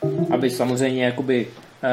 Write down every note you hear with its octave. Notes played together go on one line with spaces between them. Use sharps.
D3 E4 G4 D#5
E3 F3 E4 F4
F#4